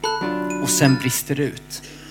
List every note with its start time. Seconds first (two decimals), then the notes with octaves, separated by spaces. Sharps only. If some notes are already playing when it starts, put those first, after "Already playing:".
0.04 A4 B5 F#6
0.21 F#3 D4 F4
0.50 D#7
0.85 F6 A6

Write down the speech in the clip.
och sen brister ut.